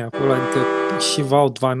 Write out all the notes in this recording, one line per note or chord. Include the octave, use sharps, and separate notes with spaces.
E3 G3